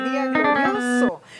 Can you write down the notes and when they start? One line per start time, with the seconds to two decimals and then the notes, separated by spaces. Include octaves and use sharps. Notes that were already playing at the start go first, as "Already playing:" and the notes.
Already playing: C4
0.35 D#4
0.44 D4
0.56 C#4
0.65 C4
0.75 B3